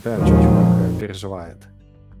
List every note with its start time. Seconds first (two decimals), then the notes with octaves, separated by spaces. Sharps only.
0.17 A#1 D#2 D#3 F3 F#3 G#3
0.58 F2